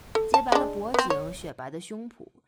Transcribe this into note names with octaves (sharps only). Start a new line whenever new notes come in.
A4
A5
G#3 D4
B3 C4
C#5